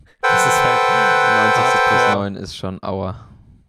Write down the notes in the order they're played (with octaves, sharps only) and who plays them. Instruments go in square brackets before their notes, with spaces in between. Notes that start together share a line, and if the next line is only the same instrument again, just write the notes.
[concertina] A4 B4 C5 F#5 G5